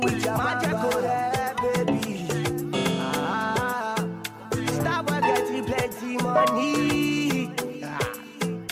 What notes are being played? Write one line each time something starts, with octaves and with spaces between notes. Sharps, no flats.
F#4
B5
C#2
G2 C3
D3
G#4 A5 A#5
D#5 C#6